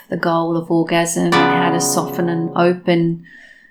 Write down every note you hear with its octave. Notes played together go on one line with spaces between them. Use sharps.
C#3 F3 F#3 B3 D5